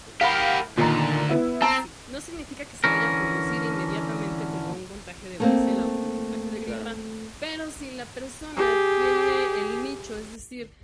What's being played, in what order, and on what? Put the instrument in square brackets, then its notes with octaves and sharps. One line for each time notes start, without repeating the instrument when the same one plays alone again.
[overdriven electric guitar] G4 A#4 [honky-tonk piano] F5 F#5 B5
[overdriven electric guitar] D2 [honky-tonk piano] A#2 D#3 A#5
[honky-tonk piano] B3 E4
[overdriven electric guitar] C4 [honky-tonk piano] A5 A#5
[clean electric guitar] D3 E3 C#4 A#4
[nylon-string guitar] A3 A#3 C4
[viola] G4 G#4